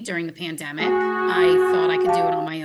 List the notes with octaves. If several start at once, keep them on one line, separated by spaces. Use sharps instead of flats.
A3 F#4 G#4
G4 F5 A5